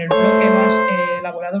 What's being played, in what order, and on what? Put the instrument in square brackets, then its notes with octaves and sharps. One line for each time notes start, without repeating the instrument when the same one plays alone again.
[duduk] A3 [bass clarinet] A4 [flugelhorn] C5 [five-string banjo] C#5